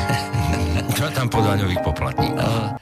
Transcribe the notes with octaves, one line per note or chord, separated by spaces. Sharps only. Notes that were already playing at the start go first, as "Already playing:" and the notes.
Already playing: G1 G2 G3 F5 G#5
G1 G2 G3
C2 C3 D#3 A#3 C#4 G5 A#5
D#5 G5
C2 C3 D#3 A#3 C#4 F5 G#5